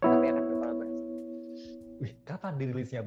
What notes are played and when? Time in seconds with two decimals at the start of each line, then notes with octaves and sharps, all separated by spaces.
0.02 B3 E4 C#5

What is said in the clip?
Tapi akan berkolaborasi. Wih, kapan dirilisnya?